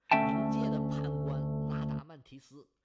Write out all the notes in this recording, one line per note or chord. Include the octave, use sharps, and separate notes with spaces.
D2 A3 C#4 E5 G5 A5